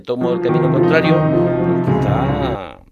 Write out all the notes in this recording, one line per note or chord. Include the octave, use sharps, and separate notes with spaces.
F3 F#3
F3
D#3
C3
F3
D#4
D#3 D#4
C3
F3
F3
F#3
C3
C#2 G#3
C#2
F#3
C#2